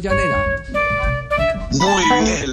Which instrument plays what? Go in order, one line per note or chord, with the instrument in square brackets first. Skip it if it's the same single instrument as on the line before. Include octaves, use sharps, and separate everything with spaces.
[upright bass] G2 [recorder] C#5
[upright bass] G2
F#2
E2
[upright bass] F#2 [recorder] D5
[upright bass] A2
B2
[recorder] D5
[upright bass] D3 [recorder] E5
[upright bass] F#3
A3
[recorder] B5
[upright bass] B3 [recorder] A5
[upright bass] A3 [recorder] B5
[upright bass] B3
A3